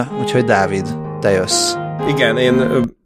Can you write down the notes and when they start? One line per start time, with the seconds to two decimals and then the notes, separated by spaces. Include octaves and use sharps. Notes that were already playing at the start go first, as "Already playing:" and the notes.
Already playing: D#3 C4
0.09 G#3 G#4
0.34 A#4
0.57 D#3
0.80 D#2
1.04 G#2
1.28 F3
1.51 D#4 F4
1.75 D#3
1.99 C4 G#4
2.23 G#2
2.46 A#3 C5